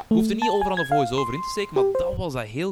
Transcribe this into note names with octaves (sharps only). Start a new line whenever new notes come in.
A3
A5
G#5
G#6
F5
C6
G4
C5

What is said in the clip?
Je hoeft er niet overal een voice-over in te steken, maar dat was dat heel